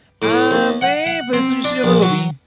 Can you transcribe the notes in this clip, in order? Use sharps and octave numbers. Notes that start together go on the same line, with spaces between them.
A2
D#2
F#5
F#5
C4
D4
A#1
F#3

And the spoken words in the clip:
Ah, eh, pues eso, yo no lo vi.